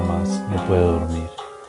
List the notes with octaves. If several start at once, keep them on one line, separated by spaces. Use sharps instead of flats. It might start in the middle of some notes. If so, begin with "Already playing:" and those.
Already playing: G3 C4
F3 G#3 C4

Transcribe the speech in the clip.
más, no puedo dormir.